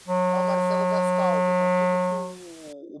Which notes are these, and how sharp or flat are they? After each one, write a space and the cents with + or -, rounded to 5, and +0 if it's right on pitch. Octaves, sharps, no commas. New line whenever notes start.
F#3 -35